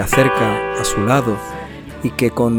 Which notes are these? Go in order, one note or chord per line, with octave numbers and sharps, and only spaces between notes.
G4 B4 C#5